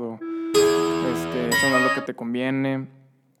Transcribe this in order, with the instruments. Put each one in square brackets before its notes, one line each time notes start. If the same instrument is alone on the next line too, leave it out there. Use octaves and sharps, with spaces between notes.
[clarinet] E4
[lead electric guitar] E2 [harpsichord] G#4
[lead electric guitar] C#4 [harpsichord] B5 [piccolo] A#6
[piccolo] D#5 [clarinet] D#6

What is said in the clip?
o este, eso no es lo que te conviene.